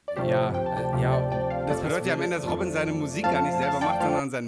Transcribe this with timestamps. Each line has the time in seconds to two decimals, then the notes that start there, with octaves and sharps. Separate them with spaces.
0.08 D5
0.16 D2 C3 F3 A3 G4 C5
0.54 G5
0.66 A5
0.76 D5 G5
0.93 D2 C3 F3 A3 G4
1.12 D5 G5
1.32 D5 G5
1.50 C5 F5
1.70 F2 F3 A3 A4 D5
2.47 F2 F3 A3
3.23 F2 F3 A3 F5 A5
3.62 F5 A5
3.81 D5 G5
4.00 F3 A3 C5 F5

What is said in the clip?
Ja, äh, ja. Das bedeutet ja am Ende, dass Robin seine Musik gar nicht selber macht, sondern sein